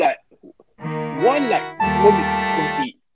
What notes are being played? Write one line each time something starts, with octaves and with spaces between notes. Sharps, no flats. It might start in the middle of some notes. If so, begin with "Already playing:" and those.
D#3 A#3
E4 F#4 A#4
D#2 G3 A3 F4 G4 A5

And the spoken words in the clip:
Like one, like when we obviously